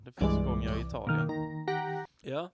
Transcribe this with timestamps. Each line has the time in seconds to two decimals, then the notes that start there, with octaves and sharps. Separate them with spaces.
0.21 C2 G2 E3 G#3 D5
1.07 B2 D#3 A#3 F6
1.29 D#3 A#5
1.68 G4 F#5 A#5